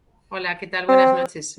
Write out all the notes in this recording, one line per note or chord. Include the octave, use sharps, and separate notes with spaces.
C4